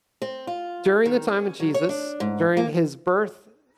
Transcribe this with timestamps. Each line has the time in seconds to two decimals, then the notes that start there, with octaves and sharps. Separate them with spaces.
0.22 C4
0.47 F4
1.05 D#3
1.28 C#4
1.60 F#3
1.74 C#5
1.89 D4
2.20 G#2
2.57 A#3